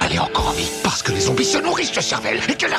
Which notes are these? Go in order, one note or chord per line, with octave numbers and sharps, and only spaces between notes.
G2 D3 G3 A4
A2 G3 G4